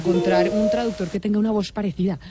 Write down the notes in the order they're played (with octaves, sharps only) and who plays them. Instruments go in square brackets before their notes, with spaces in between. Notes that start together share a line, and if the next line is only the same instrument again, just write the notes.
[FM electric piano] F4
A#4
F4
D#5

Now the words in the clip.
encontrar un traductor que tenga una voz parecida.